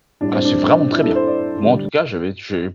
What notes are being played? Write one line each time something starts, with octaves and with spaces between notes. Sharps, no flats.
A2 G3 D4
C4
D4
E4
A4
C5
D5
D3 G3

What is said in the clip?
Ah, c'est vraiment très bien. Moi, en tout cas, j'avais,